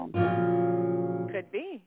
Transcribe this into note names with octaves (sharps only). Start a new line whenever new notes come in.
A#2 C#3 F3 F#3 F4